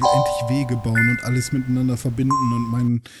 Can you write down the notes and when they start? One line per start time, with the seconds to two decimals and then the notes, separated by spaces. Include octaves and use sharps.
0.02 D5 F#5 G5 B5 C6
0.95 F#6 A6 C7
2.31 C6